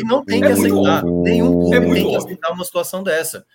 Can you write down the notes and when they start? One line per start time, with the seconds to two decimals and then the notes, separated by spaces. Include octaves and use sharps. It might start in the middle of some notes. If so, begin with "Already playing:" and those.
0.28 G2
1.02 F2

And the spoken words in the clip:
E não tem que é aceitar. Nenhum clube é tem óbvio. que aceitar uma situação dessa.